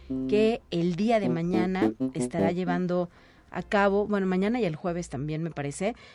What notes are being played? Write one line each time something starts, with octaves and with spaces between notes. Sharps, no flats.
C3
B2
A2
A2
C3
B2
G2
F2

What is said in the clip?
que el día de mañana estará llevando a cabo, bueno, mañana y el jueves también me parece,